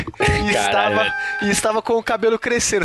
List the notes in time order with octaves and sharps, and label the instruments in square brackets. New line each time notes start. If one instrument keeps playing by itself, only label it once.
[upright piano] G#4
[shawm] G5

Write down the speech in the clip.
E, Caralho, estava, e estava com o cabelo crescendo.